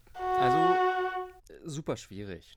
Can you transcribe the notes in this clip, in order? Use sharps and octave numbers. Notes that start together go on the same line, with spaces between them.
F#4